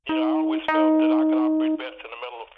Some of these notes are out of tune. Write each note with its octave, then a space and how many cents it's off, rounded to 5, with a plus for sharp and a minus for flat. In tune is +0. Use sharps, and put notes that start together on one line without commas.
D#4 +25
D#4 +10